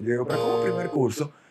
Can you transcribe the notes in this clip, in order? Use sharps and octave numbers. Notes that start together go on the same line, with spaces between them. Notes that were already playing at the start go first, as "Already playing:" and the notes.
A#2 F3 G#4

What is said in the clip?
Yo digo, pero ¿cómo primer curso?